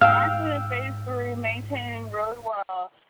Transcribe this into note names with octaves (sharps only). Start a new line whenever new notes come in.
G#2 F5 G5 E6 F6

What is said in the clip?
I'm actually in phase three, maintaining really well,